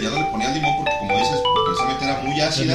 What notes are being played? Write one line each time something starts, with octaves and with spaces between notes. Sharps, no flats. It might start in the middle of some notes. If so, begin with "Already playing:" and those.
Already playing: G4
G5
G5
G5
D5 A5
B4 G5
A5
B4
B5
A4 D6
E6
G5 D6
G5
G5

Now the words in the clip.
Ya no le ponían limón porque, como dices, pues precisamente era muy ácida.